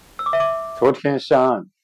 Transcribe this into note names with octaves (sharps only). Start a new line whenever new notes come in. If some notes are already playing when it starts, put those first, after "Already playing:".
E6
D6
E5
D6